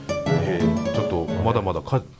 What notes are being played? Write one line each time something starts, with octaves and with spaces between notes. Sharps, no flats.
D5
E2 C#3 E3 B3 D4 E5
E2 B2 A3 E4 E5
D5
C#5
A2 G#3 D4 D5
F#2 C#3 F#3 A3 C#5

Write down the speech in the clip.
でちょっとまだまだか